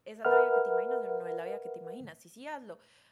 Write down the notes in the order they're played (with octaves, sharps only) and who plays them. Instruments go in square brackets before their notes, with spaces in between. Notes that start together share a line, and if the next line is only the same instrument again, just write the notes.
[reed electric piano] A#4 B4 E5 F#5 F6